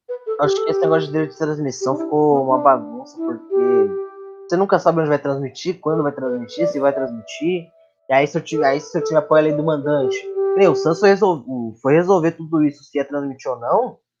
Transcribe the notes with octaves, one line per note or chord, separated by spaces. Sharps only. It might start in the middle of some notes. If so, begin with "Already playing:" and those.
B4
A4
G4
A4
G4
G4
D4
E4
B3
D4
E4
G4
A4
B4
D5
E5
A4
B4
A4
B4
D5
B4
A4
G4
G4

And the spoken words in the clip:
Acho que esse negócio de direito de transmissão ficou uma bagunça, porque você nunca sabe onde vai transmitir, quando vai transmitir, se vai transmitir. E aí, se eu tiver, aí, se eu tiver apoio a lei do mandante. O Santos foi resolver, foi resolver tudo isso, se ia transmitir ou não.